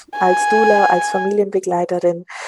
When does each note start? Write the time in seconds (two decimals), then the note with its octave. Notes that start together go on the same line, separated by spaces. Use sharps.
0.18 G#5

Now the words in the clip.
als Dula, als Familienbegleiterin,